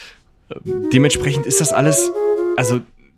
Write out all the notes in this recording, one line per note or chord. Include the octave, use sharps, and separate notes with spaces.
F#4
D#4
B4
F#4
A#4
G4
E5
C#5
F4
G#4
F4
B4